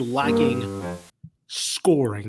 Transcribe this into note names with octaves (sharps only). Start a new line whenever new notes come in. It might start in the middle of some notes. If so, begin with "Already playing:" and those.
G2 A#3
F2